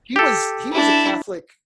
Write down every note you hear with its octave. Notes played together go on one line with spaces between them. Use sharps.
G4 A4
D4 E4